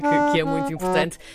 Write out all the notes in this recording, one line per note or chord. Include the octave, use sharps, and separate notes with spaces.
D4
C#4
F#3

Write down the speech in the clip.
Que, que, é muito importante,